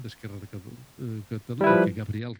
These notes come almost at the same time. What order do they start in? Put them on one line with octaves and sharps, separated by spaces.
G3 E4 B4 F3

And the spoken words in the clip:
da esquerda da eh, Catalunha, que é Gabriel